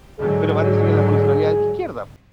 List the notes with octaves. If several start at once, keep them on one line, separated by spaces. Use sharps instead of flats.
G#2 D3 F#3 G#4